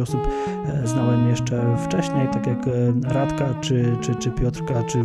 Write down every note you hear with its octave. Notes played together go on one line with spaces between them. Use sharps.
D#3 G#4
C#4
F#3
D#3
B2 D#4
A3
B2
B2
A3 C#4
E3
E3
A3
G#3
B3
B2
B3
D#3 D#4
D#3
D#3
D#3
D#3 F#4
A3
A3
D#3
E3 A4
E3